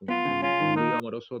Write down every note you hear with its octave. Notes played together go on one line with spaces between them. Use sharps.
B3 F4
C#3
C#4 F4
D#3
A#3 D#4